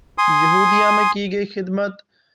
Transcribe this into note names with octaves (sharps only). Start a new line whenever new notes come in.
G#5 C6 D#6